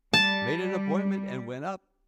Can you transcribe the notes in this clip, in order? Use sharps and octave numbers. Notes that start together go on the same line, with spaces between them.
G3 A5